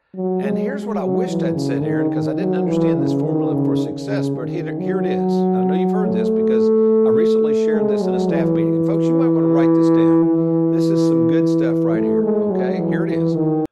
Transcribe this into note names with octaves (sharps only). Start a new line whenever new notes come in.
F#3
G#3
G#3
F#3
E3
C#3
D#3
D#3
F#3
E3
C#3
D#3
C#3
C#3
D#3
F#3
A3
G#3
F#3
E3
E3
A3
G#3
F#3
E3
E3
D#3